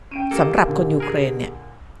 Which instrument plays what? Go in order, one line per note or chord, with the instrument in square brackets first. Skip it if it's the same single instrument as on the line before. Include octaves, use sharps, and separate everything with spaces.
[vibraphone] C#4 [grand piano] G5 D7 D#7
[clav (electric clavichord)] A#3 A4 [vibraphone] G4
[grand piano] A#2 D3
[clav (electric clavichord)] G#4 A#4